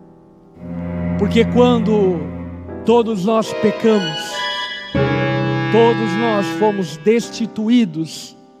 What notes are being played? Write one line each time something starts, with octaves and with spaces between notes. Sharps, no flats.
F2 B2
E4 A#4 C5 D#5
G#5 F#6
D5 B5 G#6 A6
C3 E3 G3 D4 E4 G#4 A#4 C#5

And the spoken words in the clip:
Porque quando todos nós pecamos, todos nós fomos destituídos